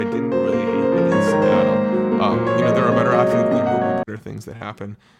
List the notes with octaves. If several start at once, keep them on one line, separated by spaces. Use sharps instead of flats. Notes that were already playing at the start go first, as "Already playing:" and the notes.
Already playing: A#3 A#4
C#3 A#4
F#3 C5
A#4
A#3 C5
A#4
C#3
C5
F3
A#4
G#2 C#5
A#4
D#3
C5
A#3
C5
G#2
F#3
A#3
A#2 C5
C#5
F3
D#5
G#3 C#5
D#5
D#5
C3 C#5
F#3 D#5
A#3 D#5
C3 D#5
F#3 F#5
C#5